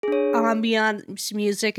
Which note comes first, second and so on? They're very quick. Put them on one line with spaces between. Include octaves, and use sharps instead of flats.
G#4 D4 C#5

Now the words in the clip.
ambiance music.